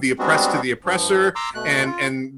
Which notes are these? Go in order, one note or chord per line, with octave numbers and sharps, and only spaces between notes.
G3 G#3 B3 C4 D4 F#4
G2 F3
A#5 C6 D6 E6
B2 A3 F#6
F4